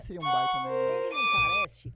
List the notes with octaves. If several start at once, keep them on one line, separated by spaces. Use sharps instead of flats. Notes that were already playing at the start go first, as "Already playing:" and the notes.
F#5 C#6
A#4 C5
D6 D#7